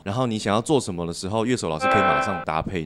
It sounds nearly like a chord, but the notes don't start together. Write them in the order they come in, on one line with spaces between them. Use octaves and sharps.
C4 G3 E3 A3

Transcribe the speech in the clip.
然后你想要做什么的时候，乐手老师可以马上搭配。